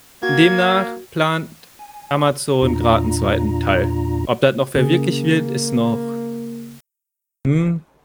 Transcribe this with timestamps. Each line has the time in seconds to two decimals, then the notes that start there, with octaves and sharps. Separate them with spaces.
0.23 A#3 F#4 G#6
1.79 G#5
2.62 E2 A#2 D4 F4 A#5
4.75 C#3 A#3 G#4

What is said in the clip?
demnach plant Amazon gerade einen zweiten Teil. Ob das noch verwirklicht wird, ist noch. Hm,